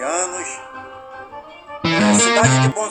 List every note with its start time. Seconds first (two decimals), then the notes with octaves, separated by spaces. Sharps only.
1.85 E3
2.00 G#2
2.19 A#3
2.44 C3